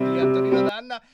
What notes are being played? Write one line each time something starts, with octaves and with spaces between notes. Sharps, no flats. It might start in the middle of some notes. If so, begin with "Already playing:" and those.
Already playing: C3 G3 C4
C3
G3 C4